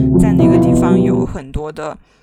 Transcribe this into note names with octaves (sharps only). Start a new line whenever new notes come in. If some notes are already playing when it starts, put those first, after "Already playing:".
Already playing: D2 C3 C4
F3
B2 E4
F4
B2 E4
G3